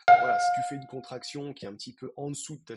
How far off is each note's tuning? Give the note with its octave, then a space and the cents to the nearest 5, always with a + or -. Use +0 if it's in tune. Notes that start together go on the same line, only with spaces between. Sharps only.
F5 +30